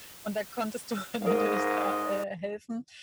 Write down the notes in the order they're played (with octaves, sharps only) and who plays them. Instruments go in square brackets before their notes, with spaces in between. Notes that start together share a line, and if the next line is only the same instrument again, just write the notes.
[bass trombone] G#2 [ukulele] A#4 F5 [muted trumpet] D#5